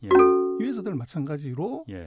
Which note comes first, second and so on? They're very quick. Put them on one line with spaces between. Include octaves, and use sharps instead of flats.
F#4 C#4 A4